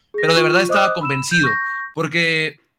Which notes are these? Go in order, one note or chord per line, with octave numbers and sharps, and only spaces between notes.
G#4 A#6
F4 C#6 D#7
C5 D#5 D6 D#6 F#6
B5 E6 E7
G6
C#6 G6 A#6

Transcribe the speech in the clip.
pero de verdad estaba convencido, porque